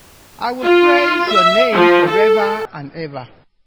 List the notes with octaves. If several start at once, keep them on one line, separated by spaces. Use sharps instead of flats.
F4
E5
F3
A4